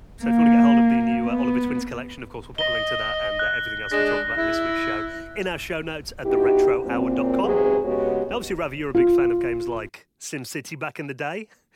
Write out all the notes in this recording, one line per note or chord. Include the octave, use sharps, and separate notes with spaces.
A#3
B3
D#5 A#6 G7
F#6
G#3 D4 A#6
E4
B3 D#4 E4 F#4 G4
F#2 A#2 C4
E2 G#2 C3 F#3 B3 G#4
C#3 G#3 B3 F#4 G4 C#5
F4